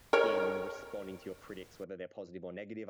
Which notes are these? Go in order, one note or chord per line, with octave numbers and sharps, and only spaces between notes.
A#4 C#5